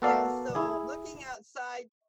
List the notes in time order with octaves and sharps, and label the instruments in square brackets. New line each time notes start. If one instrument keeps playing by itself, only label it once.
[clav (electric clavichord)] B3 F#4 A4 A#4 D5 F5
E4 G#4